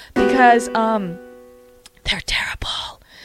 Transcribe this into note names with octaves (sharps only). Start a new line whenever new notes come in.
B3 F#4 G4